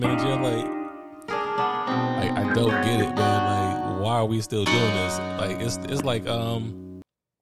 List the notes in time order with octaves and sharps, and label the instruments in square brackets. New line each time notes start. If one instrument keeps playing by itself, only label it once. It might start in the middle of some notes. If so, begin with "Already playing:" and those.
[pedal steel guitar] D4 D#4 F4 G4 D#5
[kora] D4 G#4 A#4
B3 D4
[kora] B2 D#4 [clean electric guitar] C4
[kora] G#3
F#4 C#5 D#5
[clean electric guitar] D4 F#4 [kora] D#4 G5
[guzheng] F#2 D#4 F#4 F#5